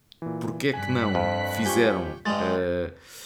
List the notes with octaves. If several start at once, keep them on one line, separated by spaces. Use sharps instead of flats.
A#2 E3
G2 G#5 F#6 B6
F2
F4 G4 G5 G#5 C#6
G2 G3 G#3 A6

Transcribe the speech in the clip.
Porquê é que não fizeram eh,